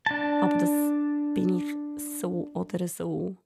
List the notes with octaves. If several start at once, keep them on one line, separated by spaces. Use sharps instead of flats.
D4 A5